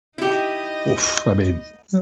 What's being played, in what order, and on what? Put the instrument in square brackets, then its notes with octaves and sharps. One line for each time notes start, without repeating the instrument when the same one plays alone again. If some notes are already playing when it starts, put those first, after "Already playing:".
[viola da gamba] D#4 D#5 [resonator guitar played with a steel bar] E4 G4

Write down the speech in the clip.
Oof, I mean,